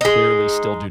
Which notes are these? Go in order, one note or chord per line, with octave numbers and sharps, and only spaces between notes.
G#3 D#4